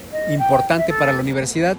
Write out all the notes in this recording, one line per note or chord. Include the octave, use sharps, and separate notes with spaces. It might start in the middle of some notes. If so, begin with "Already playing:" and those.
D#5
G5
E5
A4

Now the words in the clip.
importante para la universidad.